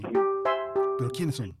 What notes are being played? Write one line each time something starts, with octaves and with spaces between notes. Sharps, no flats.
G4
C5 E5 G#5 C6
G4